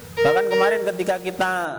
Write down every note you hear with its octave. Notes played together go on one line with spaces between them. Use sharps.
A#4
A#4